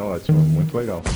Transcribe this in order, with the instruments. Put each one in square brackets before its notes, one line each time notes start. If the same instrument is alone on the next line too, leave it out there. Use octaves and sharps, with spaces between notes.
[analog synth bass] D#3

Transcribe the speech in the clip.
Ótimo, muito legal.